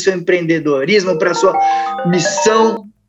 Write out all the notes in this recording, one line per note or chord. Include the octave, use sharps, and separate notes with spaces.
A#4
B4
E4
G5
C6
D#6
C5
E5
D5
A#5
A#4
E4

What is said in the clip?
seu empreendedorismo, para a sua missão?